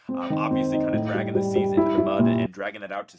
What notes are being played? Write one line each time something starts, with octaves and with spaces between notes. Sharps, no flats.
C4
D#3
C4
D#4
A2
G3
G3
G3
E4
E4
A#2